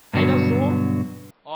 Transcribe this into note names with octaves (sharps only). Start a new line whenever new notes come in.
G2 B2 D3 F#3